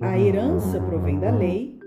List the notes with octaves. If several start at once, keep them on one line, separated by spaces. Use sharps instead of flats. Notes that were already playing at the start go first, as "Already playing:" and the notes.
A#2
A#2
G#2
F#2
F2
G#2
F#2
F#2
F#2
F2
F#2
G#2
F#2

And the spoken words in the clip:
a herança provém da lei,